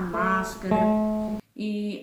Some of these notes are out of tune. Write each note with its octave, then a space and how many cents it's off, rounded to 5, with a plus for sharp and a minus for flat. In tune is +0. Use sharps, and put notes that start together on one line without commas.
A3 +0
A3 -45